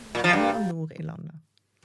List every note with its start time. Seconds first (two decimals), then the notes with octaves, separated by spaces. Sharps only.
0.15 A#2
0.24 F3
0.33 G2